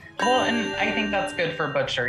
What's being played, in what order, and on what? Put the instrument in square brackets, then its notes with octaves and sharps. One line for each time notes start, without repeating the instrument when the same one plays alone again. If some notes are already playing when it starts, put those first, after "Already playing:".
[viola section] D4 G4 [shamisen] C#5 B5 [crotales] G6 A#6 F7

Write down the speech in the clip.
Well, and I think that's good for Butcher.